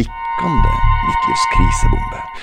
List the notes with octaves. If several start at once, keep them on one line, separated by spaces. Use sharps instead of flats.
F#5 A#5 C6